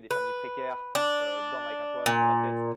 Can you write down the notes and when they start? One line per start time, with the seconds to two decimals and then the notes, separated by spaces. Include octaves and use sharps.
0.11 B4
0.95 D4
2.06 A#2